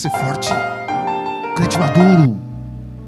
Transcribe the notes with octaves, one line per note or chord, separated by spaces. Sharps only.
G5
A#2 G3 C4 F5
D#5
F5
C3 F3 A#3 D4 G5
A5
A5
A#4
G2 D#3 A3 D4 C5
F5
D#5
D#5
F5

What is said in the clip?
ser forte, crente maduro,